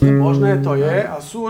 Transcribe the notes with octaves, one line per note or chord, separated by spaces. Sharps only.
C#3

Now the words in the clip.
tým... možné to je a sú